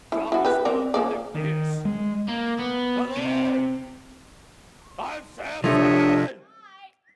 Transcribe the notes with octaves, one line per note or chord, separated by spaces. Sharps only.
E4
E4 F#4
G4 B4
C4 A#4 D5
F3 A#3 D5
D#3
G#3
A#3
B3
C3
C3 F3 A3 D4 C#5 D#5 E5